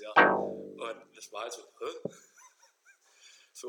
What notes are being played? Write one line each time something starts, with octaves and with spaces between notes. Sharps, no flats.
G1 G2 E3 F#3 D#4 G5